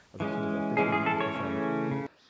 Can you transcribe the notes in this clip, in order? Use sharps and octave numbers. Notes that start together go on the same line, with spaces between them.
E3 G#3 C#4
E3 G#3 C#4 G#4
G#4
A4
C#5
C#3 E3 A3 C#4
C#3